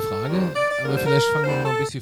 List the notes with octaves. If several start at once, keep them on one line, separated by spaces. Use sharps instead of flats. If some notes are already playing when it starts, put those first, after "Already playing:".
Already playing: A4
F2 D#3 G3 A#4
C5
D5
D5
D#2 D3 G3 A#4
C5
A#4
D#2 D3 G3 C5
A4